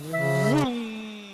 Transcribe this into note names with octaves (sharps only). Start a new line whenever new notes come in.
C#3 E5
E5